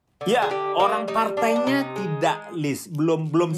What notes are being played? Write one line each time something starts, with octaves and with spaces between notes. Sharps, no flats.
D3
G#4
D3 G4
G3 A#3
G3 D#4
G3 D4
D4
C3 D#4
G#3
G#3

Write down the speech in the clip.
Ya, orang partainya tidak list, belum belum hmm.